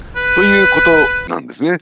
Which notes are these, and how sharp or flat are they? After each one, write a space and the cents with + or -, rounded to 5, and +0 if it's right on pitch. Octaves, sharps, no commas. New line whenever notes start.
B4 +10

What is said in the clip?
ということなんですね。